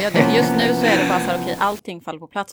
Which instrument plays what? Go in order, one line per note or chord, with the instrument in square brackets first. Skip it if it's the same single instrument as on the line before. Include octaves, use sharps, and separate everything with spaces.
[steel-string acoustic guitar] C3 E3 F3 A#3 B3 C#4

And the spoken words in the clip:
Ja, det, just nu så är det bara så här, okej, allting faller på plats